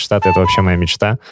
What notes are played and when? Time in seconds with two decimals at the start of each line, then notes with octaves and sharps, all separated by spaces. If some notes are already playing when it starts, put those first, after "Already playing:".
0.22 A5
0.44 B5